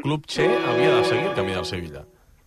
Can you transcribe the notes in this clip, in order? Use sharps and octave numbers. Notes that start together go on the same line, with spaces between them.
E3 F#3 F#4 D5 G#5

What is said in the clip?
club Che havia de seguir el camí del Sevilla.